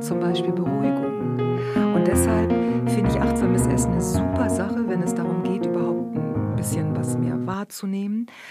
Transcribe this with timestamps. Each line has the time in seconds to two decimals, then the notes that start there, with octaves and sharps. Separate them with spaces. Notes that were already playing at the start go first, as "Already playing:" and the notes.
Already playing: A#3
0.11 F3
0.29 F#4
0.48 F#3
0.66 C#3
0.84 C#4
1.03 G#4
1.21 B2
1.39 G#4
1.57 G#4
1.76 G#3
1.95 F3
2.12 F2
2.31 F3
2.50 A#3
2.67 B2
2.86 A#3
3.04 C#2
3.23 A#3
3.41 B2
3.59 C#2
3.77 A#3
3.97 F#3
4.14 F#2
4.32 F#2
4.51 A#3
4.69 A#3
4.88 F#3
5.06 A#3
5.25 F#3
5.44 A#3
5.61 F3
5.80 A#3
5.99 A#3
6.16 D#3
6.35 G#2
6.54 G#2
6.71 D#3
6.90 B2
7.08 B2
7.26 B2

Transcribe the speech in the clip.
Zum Beispiel Beruhigung. Mhm. Und deshalb finde ich achtsames Essen eine super Sache, wenn es darum geht, überhaupt ein bisschen was mehr wahrzunehmen.